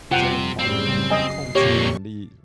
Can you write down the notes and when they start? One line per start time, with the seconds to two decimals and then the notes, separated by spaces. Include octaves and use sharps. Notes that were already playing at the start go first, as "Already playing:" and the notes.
0.11 F2 C3 G3 F4 F#5 G5
0.59 F#1 A2 C#3 G3 C4
1.10 F#2 D#5 G#5 C7
1.55 F2 A#2 D3 A#3 G4 C#5 C#6